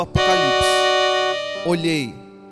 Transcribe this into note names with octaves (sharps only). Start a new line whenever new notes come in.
F#4 D5 D#5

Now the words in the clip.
Apocalipse, olhei